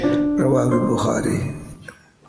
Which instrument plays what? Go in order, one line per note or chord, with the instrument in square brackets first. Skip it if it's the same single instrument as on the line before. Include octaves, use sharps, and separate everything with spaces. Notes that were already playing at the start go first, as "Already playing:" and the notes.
[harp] D4
C5
D#7